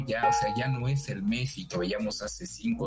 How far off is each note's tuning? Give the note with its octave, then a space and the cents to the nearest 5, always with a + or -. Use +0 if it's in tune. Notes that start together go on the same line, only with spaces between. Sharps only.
A#4 -25 G#5 +0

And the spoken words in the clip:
ya, o sea, ya no es el Messi que veíamos hace 5,